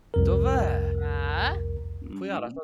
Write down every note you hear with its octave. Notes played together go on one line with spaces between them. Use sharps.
C2 F2 A#4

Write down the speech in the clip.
Do fe? Na. Pwy arall mm.